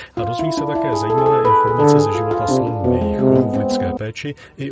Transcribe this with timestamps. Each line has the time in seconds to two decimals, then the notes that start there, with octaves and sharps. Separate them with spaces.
0.17 F4
0.39 E4
0.57 D4
0.75 E4
0.92 G#4
1.10 A4
1.18 G#4
1.26 A4
1.45 B4
1.68 G#4
1.80 D3 A4
1.97 G#4
2.15 F4
2.31 F4
2.48 C3 D4
2.67 D4
2.84 B2 C4
3.01 G#3
3.18 C3 G#3
3.36 B3
3.54 C4
3.71 B3